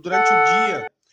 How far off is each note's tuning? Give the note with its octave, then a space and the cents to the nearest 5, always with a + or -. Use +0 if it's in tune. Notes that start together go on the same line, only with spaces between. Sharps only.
A4 +0 F#5 +0